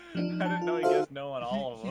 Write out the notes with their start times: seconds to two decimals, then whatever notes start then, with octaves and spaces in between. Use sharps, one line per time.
0.15 F3 D4 D#4
0.46 A5
0.62 F4
0.83 D#4 F#4 A4 C5 E5 F5